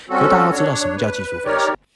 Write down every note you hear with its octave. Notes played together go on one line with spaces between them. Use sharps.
G3 C4 C#4 F#4 A4
D4 C#5
B4
D#4 G4 A#4 C#5 D5